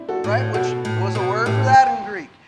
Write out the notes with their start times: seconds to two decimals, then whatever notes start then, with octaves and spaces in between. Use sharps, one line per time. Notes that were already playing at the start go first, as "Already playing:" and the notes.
Already playing: C4 D4 E4
0.09 F#4 A4
0.24 A2
0.54 B2 F#4 A4
0.85 A2
1.15 B2
1.46 A2 E4 G4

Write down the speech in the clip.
right? Which there was a word for that in Greek.